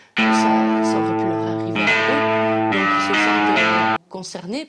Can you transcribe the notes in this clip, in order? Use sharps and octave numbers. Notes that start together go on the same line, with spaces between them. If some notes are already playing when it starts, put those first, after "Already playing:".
A2
G#2
A2
G2
G#2
A2